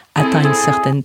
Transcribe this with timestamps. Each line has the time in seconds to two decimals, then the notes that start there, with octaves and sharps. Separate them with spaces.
0.17 C4 E4 G#4 A4
0.45 G#4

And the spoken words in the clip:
atteint une certaine